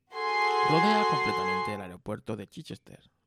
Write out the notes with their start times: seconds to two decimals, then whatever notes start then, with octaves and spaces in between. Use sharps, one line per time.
0.15 F#4 G#4 A4 G#5 C6 C7